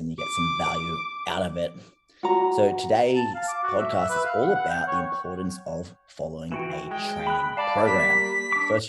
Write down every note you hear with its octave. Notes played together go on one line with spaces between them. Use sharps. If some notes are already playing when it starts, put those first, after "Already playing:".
D6
F#4 A#5
A5
F5
D6
F#4
E5
E5
B4
F5
F#5
F#5
G5
C#5
E3 F#4 G5
G#3 G5
B5 F#6
D5 F5 A5 B5
G3 A#3 G4 B6
D4 D6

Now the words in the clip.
and you get some value out of it. So today's podcast is all about the importance of following a training program. The first